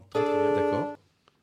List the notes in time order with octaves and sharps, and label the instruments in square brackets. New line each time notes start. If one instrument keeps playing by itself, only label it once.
[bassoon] D4 [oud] G#4 A4 D5